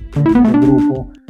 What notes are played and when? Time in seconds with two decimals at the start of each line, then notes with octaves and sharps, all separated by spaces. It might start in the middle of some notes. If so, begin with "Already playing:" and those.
0.16 D3
0.26 E4
0.35 B3
0.45 A3
0.54 D4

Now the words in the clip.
En ese grupo